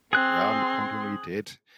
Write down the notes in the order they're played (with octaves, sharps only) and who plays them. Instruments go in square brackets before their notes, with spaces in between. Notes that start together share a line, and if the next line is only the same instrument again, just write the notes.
[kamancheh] C4 C6 [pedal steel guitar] G#4 F#6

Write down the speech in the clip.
ja, mit Kontinuität.